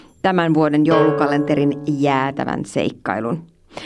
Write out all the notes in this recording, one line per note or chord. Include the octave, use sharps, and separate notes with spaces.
D3 C#4